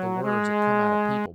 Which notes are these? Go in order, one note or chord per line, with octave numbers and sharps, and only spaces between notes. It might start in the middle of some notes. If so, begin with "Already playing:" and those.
Already playing: F#3
G#3